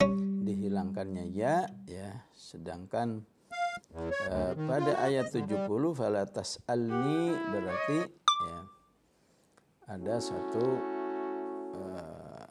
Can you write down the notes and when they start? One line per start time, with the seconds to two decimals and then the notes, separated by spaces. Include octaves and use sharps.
0.01 G3 C#4
3.52 F5
3.92 E2
4.11 C#5
4.29 D2
4.44 C3
4.56 D#3
4.77 F4
4.92 F#4
5.18 D#5
5.33 D3
5.48 G3
6.89 G4 F#5
7.27 E4
7.68 C#5 D#5
8.28 D6
9.99 A3 C#4 E4 F#4